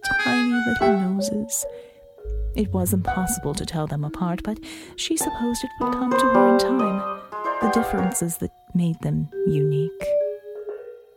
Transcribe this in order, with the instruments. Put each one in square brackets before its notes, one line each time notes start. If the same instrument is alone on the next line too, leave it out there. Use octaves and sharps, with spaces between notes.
[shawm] G5
G#4
F#5
[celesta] G4 G5 [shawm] E5
[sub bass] G#1
B1
F#2
G2
[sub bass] C2 [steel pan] F#5
[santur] A5
B3
C5
G3
D#5
G#3
E4 C5 D5 A#5
B3 G4 G#4 G5
F5 C#6
A#4 C#5 A#5
[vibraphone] G4
D5
G#4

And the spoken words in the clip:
tiny little noses. It was impossible to tell them apart, but she supposed it would come to her in time, the differences that made them unique.